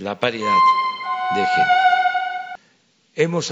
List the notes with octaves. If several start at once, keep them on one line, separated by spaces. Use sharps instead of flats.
C6
F#5